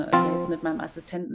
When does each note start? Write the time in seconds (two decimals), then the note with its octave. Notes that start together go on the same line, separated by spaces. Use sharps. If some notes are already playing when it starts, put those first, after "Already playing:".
0.13 F3 C4 F4